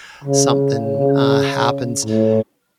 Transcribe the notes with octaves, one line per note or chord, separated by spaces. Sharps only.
C#3
C#3
A2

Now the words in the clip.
something uh, happens.